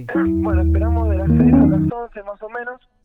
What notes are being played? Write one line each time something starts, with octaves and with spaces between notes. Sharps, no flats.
F#3 E4
D#2
D#2
D#3 A#3
B3
C#4
F#3 D#4